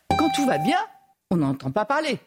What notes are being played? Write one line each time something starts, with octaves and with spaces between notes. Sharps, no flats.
G5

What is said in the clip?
quand tout va bien, on n'entend pas parler.